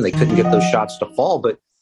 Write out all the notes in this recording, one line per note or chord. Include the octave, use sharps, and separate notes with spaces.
D#3
F3
D#5 F#5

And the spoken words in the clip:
They couldn't get those shots to fall. But